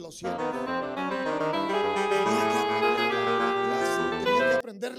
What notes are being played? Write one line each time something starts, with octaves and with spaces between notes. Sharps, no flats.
F2 A#3
D#3 B3
C3 B3
F2 C4
C3 D4
F#3 C#4
G3 C4
D#3
D4
D#3
G2 E4
G3
G#4
G2
G3
G3
A2
A2
A2
A2
A#2 G#4
A#2 G#4
A#2 G4
A#2
A#2
A#2
C3
F3
E2
E2 A4
E2 B4
C3 C5